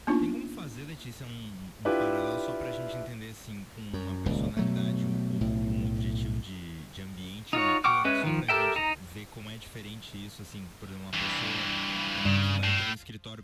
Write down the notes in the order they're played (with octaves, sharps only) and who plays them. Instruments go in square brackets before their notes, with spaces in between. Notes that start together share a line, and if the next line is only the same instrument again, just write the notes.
[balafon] A#3 B3 D4 D#4 F4
[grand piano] D4 E4 F4 G4 B4
[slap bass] F#2
D#1 C#2
B2 F#3 A3
B1 A2
[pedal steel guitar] D#4 F4 F#4 C#5
F#5 G5 C#6 D6 F6
G#3 C#4 B4 E5
D#3 F3
G4 A4 A#4 E5 G5
D#4 A#5
[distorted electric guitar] G2 E3
[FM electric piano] G2 [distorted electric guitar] C#3
[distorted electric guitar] A2